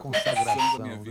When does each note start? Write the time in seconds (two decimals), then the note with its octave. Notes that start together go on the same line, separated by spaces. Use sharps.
0.13 D#5
0.25 D#5
0.36 G5
0.47 G#5
0.58 A#5